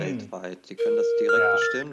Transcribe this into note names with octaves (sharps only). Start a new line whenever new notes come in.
A#4
E6 F6
A6